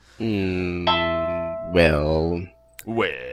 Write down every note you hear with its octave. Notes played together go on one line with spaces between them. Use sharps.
E5 A5 C6 E6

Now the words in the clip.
Mm, well, Well,